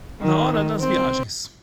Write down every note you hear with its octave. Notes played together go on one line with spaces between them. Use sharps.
D#3
C4